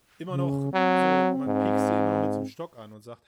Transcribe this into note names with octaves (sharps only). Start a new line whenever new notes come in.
C#3
F#3 C4
G#2